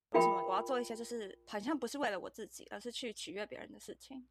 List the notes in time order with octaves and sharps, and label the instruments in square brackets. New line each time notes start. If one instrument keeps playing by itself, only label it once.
[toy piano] F4 G#4 A#4 E5 G5 B5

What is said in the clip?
为什么我要做一些就是好像不是为了我自己，而是去取悦别人的事情？